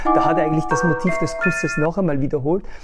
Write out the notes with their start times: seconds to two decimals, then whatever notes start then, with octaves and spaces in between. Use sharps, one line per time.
0.05 D#4 E4 D#5 F#5 G#5 D6
0.71 B4 A#5 C#6 G6
1.07 E5 C7
1.41 F6 A6 D#7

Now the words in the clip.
Da hat er eigentlich eigentlich das Motiv des Kusses noch einmal wiederholt